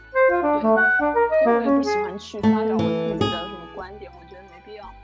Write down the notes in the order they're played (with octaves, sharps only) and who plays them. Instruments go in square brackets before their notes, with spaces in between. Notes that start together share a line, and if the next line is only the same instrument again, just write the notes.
[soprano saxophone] C5
F4
D4
A3
F#5
D4
A#4
D#5
A#3
C#4
G#4
[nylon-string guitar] A3
E3
G#4